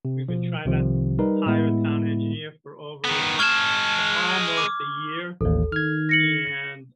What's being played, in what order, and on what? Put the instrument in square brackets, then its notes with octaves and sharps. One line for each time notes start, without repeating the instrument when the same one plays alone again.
[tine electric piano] C3
B2 F3
C2 C3 D#3 F3
G3 D#4 A#4 B4
A2 G#3 B3 E4
[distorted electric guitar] D#3 B3
[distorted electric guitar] G#3 A5 [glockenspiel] C#6 F6 G#6
[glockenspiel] D6
[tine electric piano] A1 D#2 [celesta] A4
[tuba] D#3 [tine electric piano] F6 G#6
[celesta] A#6 C#7 F#7